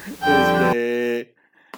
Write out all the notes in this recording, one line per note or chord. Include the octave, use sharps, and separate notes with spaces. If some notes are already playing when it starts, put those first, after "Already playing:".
F2 D3 G3 G5